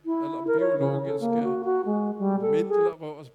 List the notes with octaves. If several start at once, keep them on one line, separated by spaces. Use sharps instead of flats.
E4
A#4
C#5
C#3
A4
A#3
F#4
F#4
G#3
G3
A4
G#4